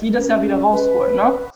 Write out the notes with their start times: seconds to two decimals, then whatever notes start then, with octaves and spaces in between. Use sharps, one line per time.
0.17 C#4
0.73 B4